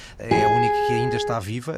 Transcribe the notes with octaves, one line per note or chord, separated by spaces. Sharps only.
G#4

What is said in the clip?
É a única que ainda está viva.